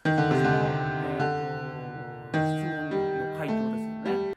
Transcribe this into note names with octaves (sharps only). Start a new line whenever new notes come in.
D#3
D3
C3
D3
D3
D#3
G3
A3
G3